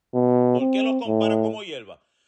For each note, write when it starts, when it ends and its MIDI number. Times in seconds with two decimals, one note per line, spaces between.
0.15 0.58 47
0.60 0.99 60
1.07 1.51 45